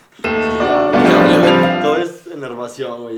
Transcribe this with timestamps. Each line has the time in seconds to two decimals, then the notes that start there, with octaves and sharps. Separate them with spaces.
0.24 D#2 A3 E7
0.60 D4 F#4 D5
0.92 G2 B2 A3 B3 D4 F4
1.04 A2 F3 G3 C4 D4 G4
1.43 F3 G3 C4 F7
1.63 F5